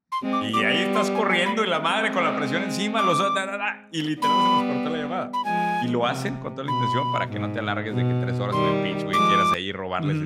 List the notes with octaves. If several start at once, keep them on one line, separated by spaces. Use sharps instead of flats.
C6
G#3 C4
D6
G3 B3 D6
C6
G#5
G#5
B5
G#3 C4
D6
G3 B3 B5
B5
F3 G#3 G#5
C3
B2 B5
G#2
B2
D#3 G3 C6
F3 G#3 D6